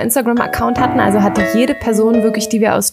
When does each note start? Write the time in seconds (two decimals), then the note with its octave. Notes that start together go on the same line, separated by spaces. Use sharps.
0.37 D2 F#5 G#6
0.77 B1 G2 E4
1.36 C#5 E5 A#6
1.83 A3 A#3
2.14 D#5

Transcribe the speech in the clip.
Instagram-Account hatten. Also hatte jede Person wirklich, die wir aus